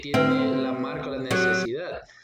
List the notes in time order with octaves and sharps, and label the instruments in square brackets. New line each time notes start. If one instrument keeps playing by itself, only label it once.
[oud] C4 [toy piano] F#4 B4 E5
[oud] F#3 [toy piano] G4 A4